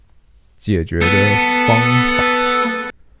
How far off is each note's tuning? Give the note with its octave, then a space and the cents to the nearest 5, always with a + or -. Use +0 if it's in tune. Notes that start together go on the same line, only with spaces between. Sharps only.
B3 +0 A4 +0